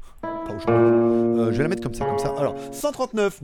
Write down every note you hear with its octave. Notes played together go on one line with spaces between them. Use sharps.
E4
A#2
C#3